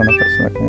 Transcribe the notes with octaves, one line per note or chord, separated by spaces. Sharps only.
G#6
E7
A6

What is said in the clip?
a una persona con